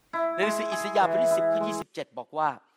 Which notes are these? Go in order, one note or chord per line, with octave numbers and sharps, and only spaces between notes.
E4
G#3
G#4
E3
E4
G#3